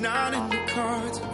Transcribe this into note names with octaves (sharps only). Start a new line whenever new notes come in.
A#3
A2
G#4
C#5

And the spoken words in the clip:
not in the cards,